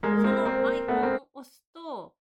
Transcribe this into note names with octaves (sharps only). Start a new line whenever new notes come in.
G#3 A#3
A#3 C4
A#3 C4
A3 B3
A#3 C4